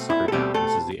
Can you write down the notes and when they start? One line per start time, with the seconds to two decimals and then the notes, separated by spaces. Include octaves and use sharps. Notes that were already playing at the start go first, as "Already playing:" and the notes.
Already playing: B2 A3 C4
0.10 E4
0.28 A4
0.32 B2 G3 A3 C4 G4
0.54 A3 A4